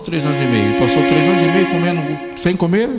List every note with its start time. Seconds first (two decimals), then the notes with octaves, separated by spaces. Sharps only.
0.15 C#4 F4